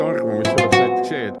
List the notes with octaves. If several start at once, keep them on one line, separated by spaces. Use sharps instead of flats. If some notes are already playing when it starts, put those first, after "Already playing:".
Already playing: C#3 F3 A#3 C#4
B2 G#3 C4 E4
F4
F#4